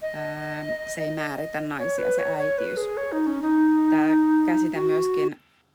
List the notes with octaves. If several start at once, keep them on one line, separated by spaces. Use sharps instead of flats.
D#5
C#5
B4
C#5
C#5
B4
G#4
C#5
D#4
C#4
D#4
F#4